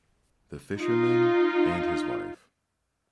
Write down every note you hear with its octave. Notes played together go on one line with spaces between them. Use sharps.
D#4 F4